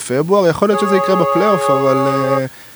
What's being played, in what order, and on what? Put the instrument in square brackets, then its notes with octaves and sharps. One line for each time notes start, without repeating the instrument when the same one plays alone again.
[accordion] G#4 C#5